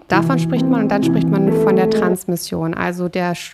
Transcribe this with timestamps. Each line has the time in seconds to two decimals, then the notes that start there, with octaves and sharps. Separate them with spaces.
0.12 E3
0.56 C4
1.02 E3
1.47 A3
1.93 G#3